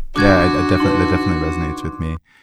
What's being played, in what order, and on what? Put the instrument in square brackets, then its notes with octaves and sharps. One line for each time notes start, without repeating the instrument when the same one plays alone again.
[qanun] D3 [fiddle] F#4 [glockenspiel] D6 F#6 G#6
[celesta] D#4 B4 [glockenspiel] C6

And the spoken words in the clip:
Yeah, I, I definitely that definitely resonates with me.